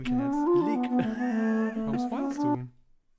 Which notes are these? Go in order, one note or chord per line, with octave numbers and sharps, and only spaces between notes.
B3
C#4
D4
F4
D4
B3
B3
A3
B3
A3
A3
B3
B3
C#4
D4